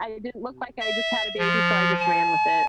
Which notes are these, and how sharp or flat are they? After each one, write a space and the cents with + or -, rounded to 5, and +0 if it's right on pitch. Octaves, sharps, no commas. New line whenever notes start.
E5 -10
F3 -5
A5 -45